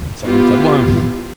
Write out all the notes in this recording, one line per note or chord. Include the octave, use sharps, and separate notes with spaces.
B3 E4 F4 G4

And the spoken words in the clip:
ça remonte à loin.